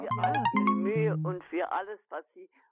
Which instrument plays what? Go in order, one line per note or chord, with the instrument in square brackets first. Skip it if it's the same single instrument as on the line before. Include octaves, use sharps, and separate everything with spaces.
[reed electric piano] A#2 [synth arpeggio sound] C6
[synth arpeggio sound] F#5
G#5
A#5
[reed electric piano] G#3 C4 [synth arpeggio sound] C6
[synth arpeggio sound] C#6
[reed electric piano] D#3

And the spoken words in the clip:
Für ja. alle Ihre Mühe und für alles, was Sie